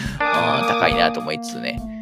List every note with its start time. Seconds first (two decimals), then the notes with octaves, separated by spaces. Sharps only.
0.21 A#3 D4 G#5 D6 D#6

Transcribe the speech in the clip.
うん、高いなと思いつつね。